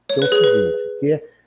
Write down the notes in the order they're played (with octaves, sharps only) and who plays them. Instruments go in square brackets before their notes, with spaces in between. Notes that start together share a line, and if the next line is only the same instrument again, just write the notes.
[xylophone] C#5
B4
G#4
B4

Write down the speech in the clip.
que é o seguinte, que é,